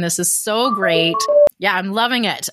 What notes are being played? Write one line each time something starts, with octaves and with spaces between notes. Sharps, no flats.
D6
E5
A4
C#6
D5